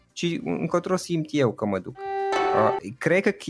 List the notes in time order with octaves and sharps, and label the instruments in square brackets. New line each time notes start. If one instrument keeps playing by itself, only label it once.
[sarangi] G4
[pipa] F#4 A4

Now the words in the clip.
ci încotro simt eu că mă duc. Uh, cred că